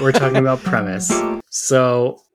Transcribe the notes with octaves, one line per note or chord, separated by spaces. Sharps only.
G4
F#3
A3 A#3 F4 G4 C#5 D#5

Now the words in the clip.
We're talking about premise. So